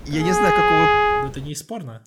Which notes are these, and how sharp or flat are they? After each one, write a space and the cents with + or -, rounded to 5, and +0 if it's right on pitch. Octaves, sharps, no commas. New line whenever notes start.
G#4 +5